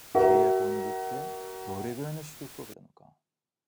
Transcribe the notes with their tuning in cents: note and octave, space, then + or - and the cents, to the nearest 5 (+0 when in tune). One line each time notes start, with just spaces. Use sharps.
F#4 +35 A#4 +10 E5 +0